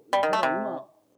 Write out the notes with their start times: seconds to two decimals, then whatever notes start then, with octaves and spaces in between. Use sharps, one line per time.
0.13 G3
0.23 D#3
0.33 A3
0.43 C3